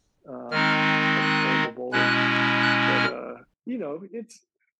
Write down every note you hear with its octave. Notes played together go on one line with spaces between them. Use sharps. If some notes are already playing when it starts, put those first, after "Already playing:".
D#3 G#3 C4 D#4 F6
F#6
B2 G#3 C#4 E4 F#6
F#6
F6